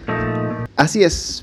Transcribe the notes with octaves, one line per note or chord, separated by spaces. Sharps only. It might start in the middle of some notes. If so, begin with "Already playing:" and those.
A#2 F3 A3 D#4
A#2